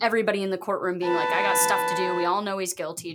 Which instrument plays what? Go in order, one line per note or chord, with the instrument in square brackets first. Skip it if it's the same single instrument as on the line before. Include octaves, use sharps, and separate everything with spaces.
[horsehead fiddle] B4 A5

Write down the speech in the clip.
everybody in the courtroom being like, I got stuff to do. We all know he's guilty.